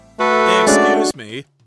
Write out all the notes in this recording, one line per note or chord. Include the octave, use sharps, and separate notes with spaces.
A3 F#4 A4 B4
G#3 C#4 D4 F#4 D5